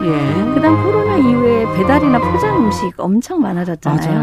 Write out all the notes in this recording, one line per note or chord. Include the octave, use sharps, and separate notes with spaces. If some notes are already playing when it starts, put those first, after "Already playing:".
Already playing: D#4
D3
G2
D#3
G#2 C5
D#3
G2
D3
G2
D#3
F2 D5
C5
D#3 D5
C5
F2 B4
C3 D#3
F2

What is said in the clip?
예. 그다음 코로나 이후에 배달이나 포장 음식 엄청 많아졌잖아요.